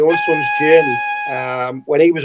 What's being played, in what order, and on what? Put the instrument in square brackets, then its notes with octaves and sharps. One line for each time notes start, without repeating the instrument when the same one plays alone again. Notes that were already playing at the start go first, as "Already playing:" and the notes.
[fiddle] G#5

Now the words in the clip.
own son's journey. Um, when he was